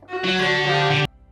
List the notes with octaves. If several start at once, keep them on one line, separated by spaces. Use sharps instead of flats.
F#4
F#3
D3
G4
D3